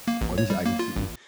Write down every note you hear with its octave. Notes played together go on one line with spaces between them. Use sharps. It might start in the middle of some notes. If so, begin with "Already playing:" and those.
A#3
A1
C#5
G3
A#3
F4
G#1